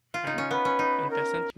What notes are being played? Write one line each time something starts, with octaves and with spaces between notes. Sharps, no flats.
F4
D#4
C#4
B3 B4
C#4
D#4
A#4